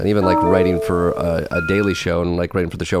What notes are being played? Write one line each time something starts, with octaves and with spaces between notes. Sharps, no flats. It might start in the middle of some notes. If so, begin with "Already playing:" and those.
D#4 D5 A#5 E6
A4 E5
F6 D#7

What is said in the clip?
And even like writing for a, a daily show and like writing for the show